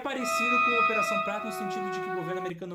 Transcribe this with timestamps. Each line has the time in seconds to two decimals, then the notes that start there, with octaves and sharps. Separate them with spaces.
0.22 E5 D#6
1.42 F#4